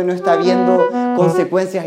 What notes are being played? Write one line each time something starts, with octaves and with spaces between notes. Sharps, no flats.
G4
B3
B4
B3
E3
F#4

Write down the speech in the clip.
y no está viendo consecuencias